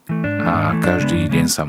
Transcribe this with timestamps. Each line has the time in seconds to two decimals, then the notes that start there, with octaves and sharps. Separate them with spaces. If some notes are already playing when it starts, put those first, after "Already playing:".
0.09 E3 A3
0.24 G#2 D4
0.39 E3 A3
0.54 G#2
0.69 E3 A3
0.84 F#2 D4
0.99 C#3 G#3 B3
1.14 F#2
1.29 C#3 G#3 B3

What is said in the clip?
a každý deň sa